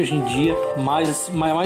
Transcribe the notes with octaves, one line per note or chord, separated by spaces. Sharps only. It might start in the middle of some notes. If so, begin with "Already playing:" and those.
F#4
G4
A4
C5
D5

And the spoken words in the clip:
hoje em dia, mas ma-